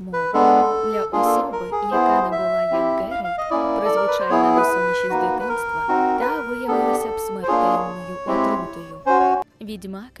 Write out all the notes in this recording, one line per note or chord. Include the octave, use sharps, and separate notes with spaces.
B4
G#3 B3 D4 A4
A#3 D4 F4 G#4
A4
A#4
G#4
B3 E4 G#4 C5
E5
C4 E4 G4
F5
F5
D#5
A#3 C#4 E4 D5
A4
A#4
B4
C5
B3 E4 G#4 C#5
B4
A#3 D#4 F#4
B4
A#4
C4 D#4 F#4
B4
A#4
B3 D4 G4 A4
C5
A#3 D4 F4 G#4 C#5
G#3 C4 E4 G4
C#4 F#4 C5
C#5